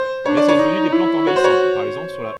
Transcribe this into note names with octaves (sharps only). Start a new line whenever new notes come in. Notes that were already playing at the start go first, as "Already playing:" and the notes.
Already playing: C5
D4 C#5
D5
C#5
D#4
E4
F#4 C#5
C5
C#5